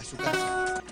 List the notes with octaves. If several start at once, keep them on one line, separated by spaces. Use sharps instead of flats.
F#4
D#4
F#4